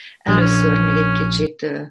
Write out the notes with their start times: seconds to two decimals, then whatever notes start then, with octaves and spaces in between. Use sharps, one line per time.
0.28 A#1 G#3
0.41 C#4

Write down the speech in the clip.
először még egy kicsit